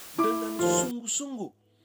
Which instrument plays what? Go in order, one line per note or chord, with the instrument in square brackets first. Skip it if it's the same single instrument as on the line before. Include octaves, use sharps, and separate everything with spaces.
[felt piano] E4 D6
[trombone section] D#2 A2 F3 [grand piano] F4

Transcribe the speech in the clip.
dengan sungguh-sungguh.